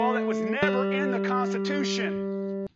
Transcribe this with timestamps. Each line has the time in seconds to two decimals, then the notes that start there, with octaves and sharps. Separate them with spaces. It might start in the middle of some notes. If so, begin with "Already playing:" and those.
Already playing: A3
0.63 G3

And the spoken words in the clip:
all, that was never in the Constitution.